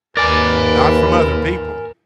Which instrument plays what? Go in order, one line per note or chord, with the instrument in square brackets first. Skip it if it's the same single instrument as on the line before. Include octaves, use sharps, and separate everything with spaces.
[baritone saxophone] D#2 [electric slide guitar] A#4 G#5 [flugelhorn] B4 [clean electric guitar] D5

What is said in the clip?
not from other people,